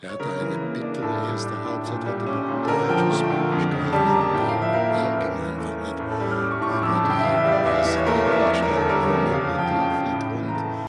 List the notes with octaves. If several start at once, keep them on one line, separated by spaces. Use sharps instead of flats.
C#5
C#3 A#4
E3
A#3
D4
A2 A4
G3
D4
A2
A#2
G3
C#4
A#2
A4
D3 A#4
F3 G5
A3
D3
F2
C#3
G3 A5
A#5
A#3
A5
A2 G5
F5
F3
E5
A#3 A#4
A4
C#4
A#4
E2
E3
A3
C#4
A2
A4
G3
F6
C#4 D6
C#6
A2 C#6
D6
F2 E6
A5
C#3
G5
E5
E3 F5
E5
G3
D5
E2 E5
F5
E3 E5
C#5
A3 A#4
E2 E5
D5
F2 C#5
A#4
D3
A4
G3 A#4
C#5
F2
C#5
C#3 F5
F5
F3
G5
C#4 A5
G5
C#3
A2
E3
A#5
A3 A5